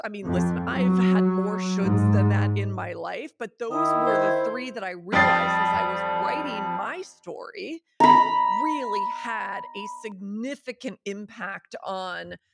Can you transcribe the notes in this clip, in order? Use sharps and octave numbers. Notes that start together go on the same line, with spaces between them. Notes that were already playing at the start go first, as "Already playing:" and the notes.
F2
F#3
G#2
D#3 E4 D#6
C5 G#6
F2 G3 G5 D#6 A6 C7
A#5 B5